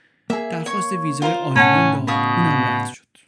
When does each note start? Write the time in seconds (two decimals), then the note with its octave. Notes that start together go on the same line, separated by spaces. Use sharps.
0.30 A#3 G#4 E5
0.66 C#5 C#6
1.22 F4 A#4 C5
1.56 A2 C#3 C#4 F#5 A5 B5
2.07 B2 F5 C#6 D#6